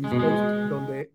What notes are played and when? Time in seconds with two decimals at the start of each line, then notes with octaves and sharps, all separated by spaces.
0.04 G#3
0.12 B2
0.19 G#3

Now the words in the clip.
mis posts donde